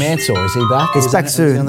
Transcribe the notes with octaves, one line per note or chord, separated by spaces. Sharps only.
G4 A#6 C7 G7
B5 E6 F6 D7
C6 D#6
D5 A5 C6 C#6
F5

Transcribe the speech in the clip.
Where's Mansour? Is he back? He's Was back he- was he soon.